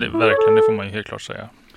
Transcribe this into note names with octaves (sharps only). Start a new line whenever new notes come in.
E4
A4
C#5
A4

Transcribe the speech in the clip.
det, verkligen. Det får man ju helt klart säga.